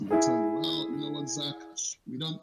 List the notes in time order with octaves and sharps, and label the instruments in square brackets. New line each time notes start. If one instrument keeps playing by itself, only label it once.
[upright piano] E4 G#4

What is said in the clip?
And they tell you, well, you know what, Zach, we don't